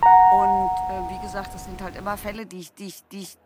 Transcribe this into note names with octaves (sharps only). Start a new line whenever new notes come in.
F#5 A#5